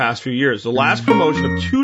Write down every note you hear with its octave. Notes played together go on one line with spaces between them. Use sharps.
A#2
C#4 A#4
F2 A#6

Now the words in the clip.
past few years. The last promotion of two